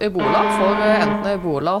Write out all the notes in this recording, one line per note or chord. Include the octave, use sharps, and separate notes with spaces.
G#3 A4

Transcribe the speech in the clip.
ebola for eh, enten ebola